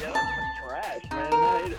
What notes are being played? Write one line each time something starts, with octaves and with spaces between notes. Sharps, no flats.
A5
D#4
A#4